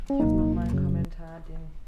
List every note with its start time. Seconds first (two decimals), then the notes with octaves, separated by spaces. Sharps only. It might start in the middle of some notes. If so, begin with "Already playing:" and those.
0.10 C#4
0.20 C#2 B2 F#3 A#3 D#4
0.73 F2 C#3 F#3